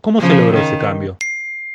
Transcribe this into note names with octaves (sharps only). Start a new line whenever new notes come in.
C#3 F3
D#3